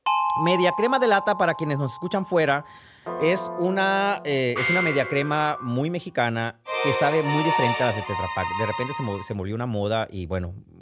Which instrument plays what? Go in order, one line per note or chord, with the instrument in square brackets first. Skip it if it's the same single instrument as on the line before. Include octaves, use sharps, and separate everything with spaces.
[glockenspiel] G#5 A5 C6
[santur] F3 A3 B3
[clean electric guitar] F#4 G4 B4 C5 F5
[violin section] F#4 A4 A#4 C5 D#5 D6
F#4 A4 D5 D#5 A#5 D6
A#5 C6 D#6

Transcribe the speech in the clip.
Media crema de lata, para quienes nos escuchan fuera, es una, eh, es una media crema muy mexicana que sabe muy diferente a las de Tetra Pak. De repente se, se movió una moda y bueno,